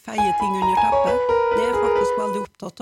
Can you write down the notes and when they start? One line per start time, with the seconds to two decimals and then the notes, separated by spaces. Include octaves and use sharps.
0.18 G#5
0.40 B5
0.62 A#5
0.77 G#5
0.92 C#5
1.07 B4
1.29 A#4
1.51 B4
1.63 A#4
1.73 G#4
1.84 A#4
1.96 B4